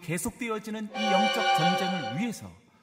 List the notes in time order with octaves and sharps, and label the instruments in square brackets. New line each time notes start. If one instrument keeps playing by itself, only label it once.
[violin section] F#4 C5 C#5 G5 D6 F#6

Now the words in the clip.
계속되어지는 이 영적 전쟁을 위해서